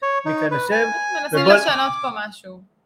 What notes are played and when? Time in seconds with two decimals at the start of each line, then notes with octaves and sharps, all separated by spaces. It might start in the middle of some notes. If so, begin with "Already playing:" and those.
0.02 C#5
0.26 D#4
0.51 B4
0.72 G#5
1.34 C#4
1.54 G#5
1.70 D6